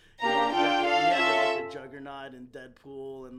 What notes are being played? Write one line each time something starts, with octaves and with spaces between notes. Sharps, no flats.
A#3 D4 G4 A#5
D4 F4 A4 G5
D4 A4 F5
C#4 F4 A4 E5